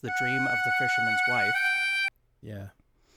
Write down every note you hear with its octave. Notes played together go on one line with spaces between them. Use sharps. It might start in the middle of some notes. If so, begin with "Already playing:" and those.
F#5
G5